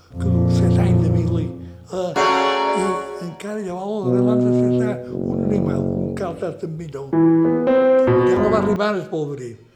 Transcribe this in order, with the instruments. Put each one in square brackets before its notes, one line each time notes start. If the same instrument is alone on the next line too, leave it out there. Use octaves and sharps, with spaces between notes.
[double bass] F2 A#2
[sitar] A3 C#4 G#4 [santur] F#4 C#5 F#5 [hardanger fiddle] D5 [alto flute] A#5
[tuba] B2
F#1
[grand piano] E3
B3
C4
B2
G1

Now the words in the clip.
que du set anys de mili, eh, i encara llavors de l'han de cessar un animal, un calçat amb millor. Ja no va arribar el polverí.